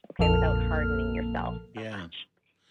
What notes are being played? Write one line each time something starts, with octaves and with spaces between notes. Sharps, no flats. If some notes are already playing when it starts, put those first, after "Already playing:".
A#1 F2 A#3 A4 F6